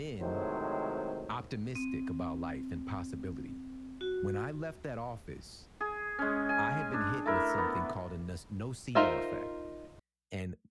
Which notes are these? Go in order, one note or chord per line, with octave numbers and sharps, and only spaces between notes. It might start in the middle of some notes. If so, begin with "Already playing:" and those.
A2 C3 D#3 F#3 G#3 C5
C4
F#4
G#4
G#3 C#4
G#5
D4
A3 E4 A#4 E5
B3
D#4 F4 A#4 C5 E5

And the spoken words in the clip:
in optimistic about life and possibility. When I left that office, I had been hit with something called a nocebo effect. And